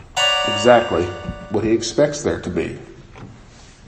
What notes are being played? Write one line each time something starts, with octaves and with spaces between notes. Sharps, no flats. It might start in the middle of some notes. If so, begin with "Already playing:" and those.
C#5 D5 F#5 A#5 B5